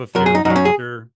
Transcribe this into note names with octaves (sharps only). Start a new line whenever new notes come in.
F#2 F#3 A#4
G#4
D#4
F#2 F#3 D#4
C#4
G#4